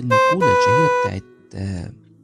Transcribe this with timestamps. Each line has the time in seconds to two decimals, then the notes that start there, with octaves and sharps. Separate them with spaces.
0.11 C5
0.41 B4